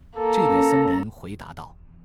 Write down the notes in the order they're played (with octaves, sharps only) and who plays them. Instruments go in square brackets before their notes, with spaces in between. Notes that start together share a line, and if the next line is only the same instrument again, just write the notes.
[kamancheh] A#3 [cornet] A4
[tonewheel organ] C#4 A#5